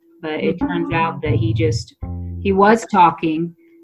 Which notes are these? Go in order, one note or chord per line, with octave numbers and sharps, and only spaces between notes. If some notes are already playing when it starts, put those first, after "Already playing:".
C#4 D4
C#3 F#3
F2 A2 C3
F2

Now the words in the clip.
but it turns Mhm. out that he just he was talking